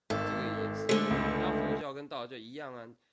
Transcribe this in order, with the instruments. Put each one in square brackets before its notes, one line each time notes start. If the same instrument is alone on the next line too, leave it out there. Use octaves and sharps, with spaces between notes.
[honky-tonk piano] G#1 [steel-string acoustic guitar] A4
[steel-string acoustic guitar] D3 A3 [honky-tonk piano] G#3
[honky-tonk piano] C#2